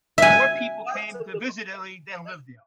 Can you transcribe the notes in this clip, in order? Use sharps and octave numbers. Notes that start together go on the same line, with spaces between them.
E5 G#5